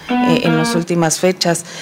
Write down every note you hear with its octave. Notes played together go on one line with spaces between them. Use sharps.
B3
A#3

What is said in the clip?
eh, en las últimas fechas.